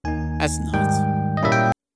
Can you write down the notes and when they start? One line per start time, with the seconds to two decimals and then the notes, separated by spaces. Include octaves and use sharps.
0.04 D#2 D#3 A#3 D#4 G#5
0.73 G#2 D#3 G3 G5
1.37 D#5
1.43 A#2 G3 A#3 C#4 E4 E5
1.52 G5